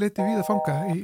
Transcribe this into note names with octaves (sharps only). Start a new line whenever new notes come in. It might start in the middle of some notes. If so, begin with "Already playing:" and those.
B4 D#5 G5 A#5
B4 D#5 G5 A#5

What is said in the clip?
leiti við að fanga í,